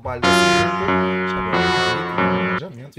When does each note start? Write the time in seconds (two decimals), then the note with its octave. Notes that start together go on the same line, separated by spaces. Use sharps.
0.23 F#2 F4
0.88 F#2
1.53 F2 F#4
2.18 F#2